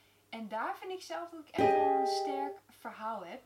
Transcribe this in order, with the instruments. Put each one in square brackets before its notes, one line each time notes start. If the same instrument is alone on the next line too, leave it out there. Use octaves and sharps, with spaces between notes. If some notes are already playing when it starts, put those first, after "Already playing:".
[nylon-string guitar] G4 G#4 D#5